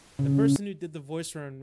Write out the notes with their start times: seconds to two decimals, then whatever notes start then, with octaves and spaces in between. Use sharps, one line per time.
0.19 C#3